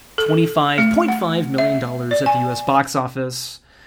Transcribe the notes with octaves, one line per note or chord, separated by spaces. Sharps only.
A4
A3
F#5
E5
D5
G#5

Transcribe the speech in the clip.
$25.5 million at the US box office.